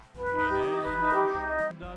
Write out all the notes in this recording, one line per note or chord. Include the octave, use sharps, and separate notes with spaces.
B4
D#4
G4
D#4
B4
D#4
G4
D#4
D#5